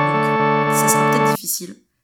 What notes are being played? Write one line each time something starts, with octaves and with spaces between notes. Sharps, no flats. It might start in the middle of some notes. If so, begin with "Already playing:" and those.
Already playing: D3 A4 C#5
A3
D3
A3
D3
A3